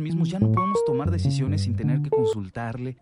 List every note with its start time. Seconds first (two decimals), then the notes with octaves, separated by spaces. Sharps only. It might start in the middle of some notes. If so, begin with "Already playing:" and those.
0.10 E3
0.42 A2
0.57 C#6
0.75 A#4
1.05 F#2
1.25 C#3
1.47 G2
1.84 D3
2.13 A4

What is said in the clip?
mismos, ya no podemos tomar decisiones sin tener que consultarle?